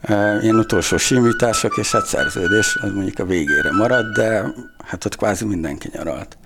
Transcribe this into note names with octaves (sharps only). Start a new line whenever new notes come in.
G6
F#6
E6
F#6
F#6
F#6
E6
F#6
E6
D6
E6
F#6
F#6
G6
F#6
E6
F#6
F#6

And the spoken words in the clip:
ilyen utolsó simítások, és hát szerződés, az mondjuk a végére marad, de hát ott kvázi mindenki nyaralt.